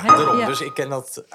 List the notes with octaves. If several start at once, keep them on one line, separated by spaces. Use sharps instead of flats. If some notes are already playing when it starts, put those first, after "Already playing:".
D#6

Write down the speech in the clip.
hè? daarom. Ja, Dus ik ken dat